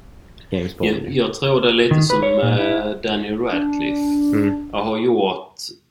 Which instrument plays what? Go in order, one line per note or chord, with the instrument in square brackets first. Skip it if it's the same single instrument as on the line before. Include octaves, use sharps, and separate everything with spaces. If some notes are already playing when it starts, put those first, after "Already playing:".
[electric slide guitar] D#3
B4
C#5
A#2
E4
[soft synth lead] D4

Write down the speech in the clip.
James Bond. Jag, jag tror det är lite som eh, Daniel Radcliffe. Mm. Jag har gjort